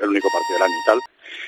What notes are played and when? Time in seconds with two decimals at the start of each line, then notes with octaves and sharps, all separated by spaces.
0.21 A#5